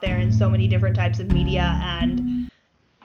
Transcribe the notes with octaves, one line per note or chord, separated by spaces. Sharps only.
F#2 A2
C#2 F3
B3